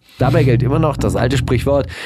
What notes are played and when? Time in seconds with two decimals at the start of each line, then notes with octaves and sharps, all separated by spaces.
0.21 B1 B2 D3 D#3
0.99 B1 E2 A#2 C#4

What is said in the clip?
Dabei gilt immer noch das alte Sprichwort,